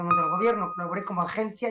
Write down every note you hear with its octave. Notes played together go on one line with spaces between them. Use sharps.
D#6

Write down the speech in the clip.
momento del gobierno, colaboré como agencia